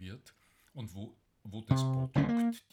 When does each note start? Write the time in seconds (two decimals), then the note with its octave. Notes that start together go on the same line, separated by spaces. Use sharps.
1.70 C3
2.15 F#1 D2 A#2 C#4
2.28 A#3